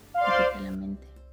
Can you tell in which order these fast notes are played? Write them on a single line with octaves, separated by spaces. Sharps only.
F5 C6 D5 C5